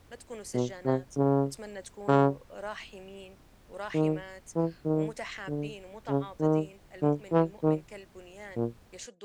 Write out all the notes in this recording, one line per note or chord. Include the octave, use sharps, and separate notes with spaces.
B2
C3
C#3
C#3
D#3
E3
D#3
D3
C#3
D#3
D3
E3
D#3
A#2